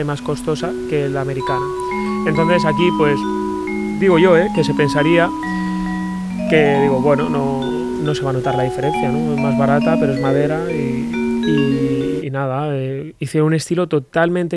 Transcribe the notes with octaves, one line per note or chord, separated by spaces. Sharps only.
B3
F#4
F#4
B5
F#4 C#6
B5
G#3
C#6
G#3 B5
D#4
F#4
G#3
G#3 A#5
G#5
C#4 A#5
B5
D#4
F#3
F#3
A#3
D#5
E5
F#5
G#5
B3 A#5
B3
F#4
F#4
G#5
F#4 F#5
G#5
A#3 F#5
A#3 E5
C#4 D#5
B4
F#4 A#4
A#3
A#3 F#4
G#4
C#4
A#4
F#4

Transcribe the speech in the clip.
y más costosa que la americana. Entonces aquí, pues, digo yo, ¿eh? que se pensaría que digo, bueno, no, no, se va a notar la diferencia, ¿no? Es más barata, pero es madera y, y, y nada, eh, hicieron un estilo totalmente